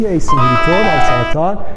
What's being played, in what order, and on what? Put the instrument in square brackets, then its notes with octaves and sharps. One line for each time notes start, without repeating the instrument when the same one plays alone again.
[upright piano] C6
[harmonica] E4 [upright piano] D#6
[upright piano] E6
A5
G5
F#5
D#5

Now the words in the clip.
یا ACE inhibitor